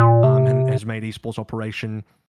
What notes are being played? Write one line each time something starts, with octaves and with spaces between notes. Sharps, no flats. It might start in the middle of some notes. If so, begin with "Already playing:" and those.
Already playing: A#2
C3